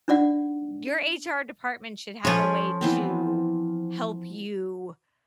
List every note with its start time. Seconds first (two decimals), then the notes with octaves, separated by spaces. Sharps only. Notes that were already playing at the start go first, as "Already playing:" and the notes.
0.08 D4 D#4 F4 D5 F#5
2.25 F3 C#4 A4 B4 C#5
2.81 E3 B3 C4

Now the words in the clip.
your HR department should have a way to help you